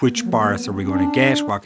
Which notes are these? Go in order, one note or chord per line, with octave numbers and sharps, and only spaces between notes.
B3
A#3
F#3
A#3
B3
C4
C#4 D4